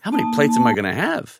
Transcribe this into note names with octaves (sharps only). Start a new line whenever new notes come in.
A#3 D#4 A5
A5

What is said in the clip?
How many plates am I going to have?